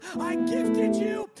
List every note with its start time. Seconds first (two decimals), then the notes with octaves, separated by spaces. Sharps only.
0.15 B3 E4
0.40 B3
0.64 A3
0.88 G4